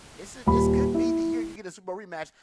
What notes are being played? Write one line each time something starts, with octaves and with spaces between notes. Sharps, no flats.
D#1 B5
E4